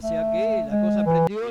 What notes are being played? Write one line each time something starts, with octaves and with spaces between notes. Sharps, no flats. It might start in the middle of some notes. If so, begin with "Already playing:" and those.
A3
G#3
E3